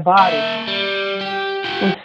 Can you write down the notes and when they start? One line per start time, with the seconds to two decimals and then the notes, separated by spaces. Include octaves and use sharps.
0.19 A#3 E5
0.68 G3
1.21 G4
1.64 F4 G4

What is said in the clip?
body was